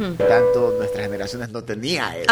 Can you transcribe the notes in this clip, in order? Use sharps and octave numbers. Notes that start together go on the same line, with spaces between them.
B4 D5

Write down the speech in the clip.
Tanto nuestras generaciones no tenía eso.